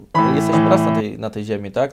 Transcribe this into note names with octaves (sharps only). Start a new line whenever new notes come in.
A2 E3 B5
A2 E3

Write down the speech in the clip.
jesteśmy raz na tej, na tej ziemi, tak?